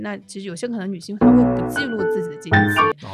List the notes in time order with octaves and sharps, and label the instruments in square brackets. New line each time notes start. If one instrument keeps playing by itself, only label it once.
[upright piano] B1 B3
F#6
A4
G#2 G5 G6 A6
A4 C#6 D6 G6 D7 F7